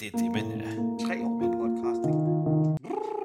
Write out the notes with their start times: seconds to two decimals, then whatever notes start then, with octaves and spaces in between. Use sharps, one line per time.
0.14 A#3
0.35 A2
0.55 A2
0.77 A#3
0.98 A#3
1.19 A#3
1.41 F4
1.62 A#3
1.83 F4
2.04 D#3
2.25 F4
2.46 D#3